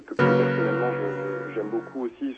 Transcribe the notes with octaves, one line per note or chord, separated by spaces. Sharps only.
C#3 F#3 A#3 B4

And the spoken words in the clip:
que, que personnellement je, je- j'aime beaucoup aussi.